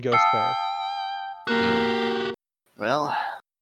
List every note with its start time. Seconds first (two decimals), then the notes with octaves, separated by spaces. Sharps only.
0.13 F5 G5 A5 D#6 E6 C7 C#7
1.47 A#3 F#4 G4